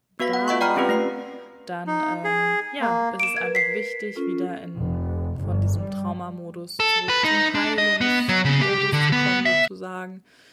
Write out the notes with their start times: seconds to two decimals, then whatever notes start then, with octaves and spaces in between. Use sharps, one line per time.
0.20 B3 F#4 B4 F5 B6
0.33 F#5
0.48 F4 D#5 F#5 C#6
0.61 D5 G5 A#5 B5 F6
0.76 C4 C#4 F4 G4 B4
0.89 A3 B4 C7
1.87 D#4
2.24 G#4
2.81 A#3
3.20 D7 E7
3.37 A#4 B4 G#6
3.55 B6 C7
4.15 C#4 F4 A4
4.77 F1
5.40 G1
5.78 G3
6.80 A4
7.09 B4
7.24 D#4
7.55 D4
7.78 D#5
8.01 B3
8.29 F#3
8.45 C#3
8.61 G4
8.93 D3
9.12 B3
9.46 E5